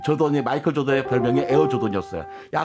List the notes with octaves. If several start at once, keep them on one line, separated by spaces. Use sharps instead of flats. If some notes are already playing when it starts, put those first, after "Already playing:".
Already playing: G5
C5
G4
F4
F4
G4